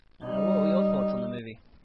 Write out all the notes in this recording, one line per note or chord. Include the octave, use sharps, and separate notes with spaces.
G3 D#4